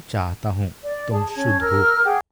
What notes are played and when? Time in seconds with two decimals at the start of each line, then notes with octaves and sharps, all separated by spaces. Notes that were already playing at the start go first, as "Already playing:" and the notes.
0.83 D5
1.11 G#4 A5
1.35 C#4 A5 G#6
1.60 A#4 E6 F6
2.04 G#4 F#5 G5 D6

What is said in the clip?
चाहता हूँ, तुम शुद्ध हो।